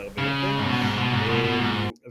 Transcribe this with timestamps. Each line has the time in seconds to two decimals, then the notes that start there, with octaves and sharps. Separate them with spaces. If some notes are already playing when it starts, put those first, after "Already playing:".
0.18 C#3
0.58 G#2
0.65 B2
0.81 G#2
0.97 B2
1.13 G#2
1.29 B2
1.44 B2
1.60 G#2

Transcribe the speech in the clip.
הרבה יותר. אמ,